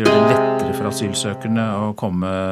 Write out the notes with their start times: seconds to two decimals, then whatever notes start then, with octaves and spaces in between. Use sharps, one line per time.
0.05 C3 G#3 G#4 D#5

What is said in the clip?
å gjøre det lettere for asylsøkerne å komme